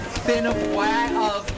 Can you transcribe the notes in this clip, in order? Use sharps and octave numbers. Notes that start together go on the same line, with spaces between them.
A#3 D#5
D#4 G#4
C#4
F4 G#4